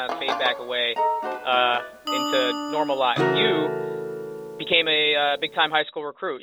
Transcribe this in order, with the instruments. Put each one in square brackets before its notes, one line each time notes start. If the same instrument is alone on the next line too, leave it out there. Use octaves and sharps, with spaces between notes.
[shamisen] E3 F4
C4 D4 F4
C#5
[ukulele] A4 D#5 A#5
D4 F#4 C5 A5
B4
E4 F#4 D#5
B4 D5
[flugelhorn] D4 [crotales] D#6 F#7
[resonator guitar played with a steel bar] C#3 E3 A3 F#4 A#4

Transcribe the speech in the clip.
of fade back away uh, into normal lives. You became a uh, big time high school recruit.